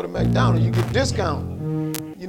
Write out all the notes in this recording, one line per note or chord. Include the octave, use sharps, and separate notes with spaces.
A#1
A2
F1
D#3